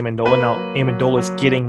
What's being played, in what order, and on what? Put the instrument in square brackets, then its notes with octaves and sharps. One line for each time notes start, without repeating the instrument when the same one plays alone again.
[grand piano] A#3 [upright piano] B4
[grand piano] F#3
F#3
F#3